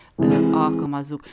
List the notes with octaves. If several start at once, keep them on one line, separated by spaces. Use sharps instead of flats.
C3 E3 G#3